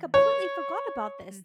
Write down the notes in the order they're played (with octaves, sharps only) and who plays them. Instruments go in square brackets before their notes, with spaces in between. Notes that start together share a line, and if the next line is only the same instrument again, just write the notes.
[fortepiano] C#5